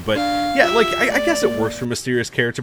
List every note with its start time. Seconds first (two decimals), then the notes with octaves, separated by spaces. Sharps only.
0.16 D4 F5
0.63 F4 E5
0.71 G4
0.80 F4
1.10 A3 D5
1.42 A#3